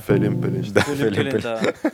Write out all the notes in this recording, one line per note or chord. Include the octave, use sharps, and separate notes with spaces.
B2 D3 F3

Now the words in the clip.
В Елин Пелин. ще Да, Филип Пелин, да.